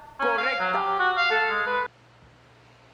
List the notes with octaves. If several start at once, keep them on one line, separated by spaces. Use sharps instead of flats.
C#4
F5
F#3
G4
F#4
F5
A4
G#3
B4